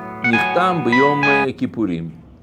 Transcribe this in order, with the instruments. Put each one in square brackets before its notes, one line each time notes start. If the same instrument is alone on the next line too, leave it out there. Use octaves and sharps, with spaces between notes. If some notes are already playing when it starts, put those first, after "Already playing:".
Already playing: [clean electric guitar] A2 F#3 B3
F#5
A2 F#3 B3 G#5
B5
C#3 G#3 B3 G#5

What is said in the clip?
נחתם ביום כיפורים.